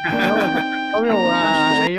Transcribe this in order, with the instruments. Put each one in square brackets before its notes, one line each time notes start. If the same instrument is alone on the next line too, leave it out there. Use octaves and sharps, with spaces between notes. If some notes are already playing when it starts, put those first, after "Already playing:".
Already playing: [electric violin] G5
[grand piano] A#3 D4
C4 D#4
[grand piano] A#3 D4 [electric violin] A#5
[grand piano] C4 D#4
C4 D#4
C4 D#4
A3 C4